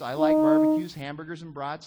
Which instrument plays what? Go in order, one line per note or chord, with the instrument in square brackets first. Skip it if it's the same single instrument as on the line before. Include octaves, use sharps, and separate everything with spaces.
[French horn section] D#4